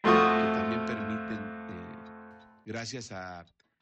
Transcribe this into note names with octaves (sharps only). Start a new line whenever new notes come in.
F2 A3 F4 F#4 C#6 D#6